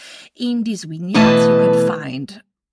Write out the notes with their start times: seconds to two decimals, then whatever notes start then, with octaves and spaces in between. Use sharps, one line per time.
1.14 B2 E3 A3 B4 D#5 A5